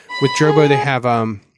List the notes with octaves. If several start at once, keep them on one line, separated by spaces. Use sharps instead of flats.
B5
G#4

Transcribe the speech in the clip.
with Drobo, they have um,